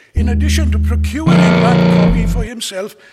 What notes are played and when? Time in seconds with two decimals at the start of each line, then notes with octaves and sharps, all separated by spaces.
0.17 D#2 G#3
1.27 F2 D3 A#3
2.08 F#1 E3